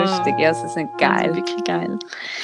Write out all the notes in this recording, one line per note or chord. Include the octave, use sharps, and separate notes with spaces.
A#2 G#5
F4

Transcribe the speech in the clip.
lustig, ja, sie sind Die sind geil. Wirklich geil.